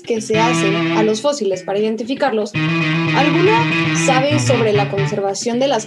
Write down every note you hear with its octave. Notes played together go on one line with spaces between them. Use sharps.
E3
D#3
E3
D#3
E3
D#3
E3
D#3
E3
D#3
E3
D#3
E3
D#3
B2
B2
C3
C#3
D3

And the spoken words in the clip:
que se hacen a los fósiles para identificarlos, ¿alguna sabe sobre la conservación de las